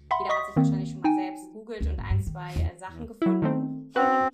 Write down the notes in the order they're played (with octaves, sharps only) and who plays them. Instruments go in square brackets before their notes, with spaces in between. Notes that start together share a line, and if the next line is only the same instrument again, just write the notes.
[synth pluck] E5 F#5 B5 C6
D#5 C#6 D#6 B6
D#3 A#3 C4
D#4 G5 G#5
[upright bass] D2
G#1
G2
D#3
E2
[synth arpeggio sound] F#3 E4
D#3 A3 C4
[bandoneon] C4 [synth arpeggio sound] F#4 B4 F#5